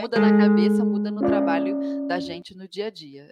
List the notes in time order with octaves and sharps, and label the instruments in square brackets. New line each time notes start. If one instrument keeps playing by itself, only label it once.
[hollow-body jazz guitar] G#3 [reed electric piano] A4
[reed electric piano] C#4 F4 D5